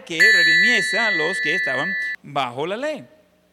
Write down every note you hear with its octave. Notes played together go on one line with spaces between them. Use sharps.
A6 B6